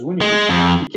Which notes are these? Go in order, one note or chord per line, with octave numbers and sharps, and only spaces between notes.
G#3
F2